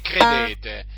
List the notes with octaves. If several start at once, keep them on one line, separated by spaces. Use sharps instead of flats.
A#3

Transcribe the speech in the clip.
credete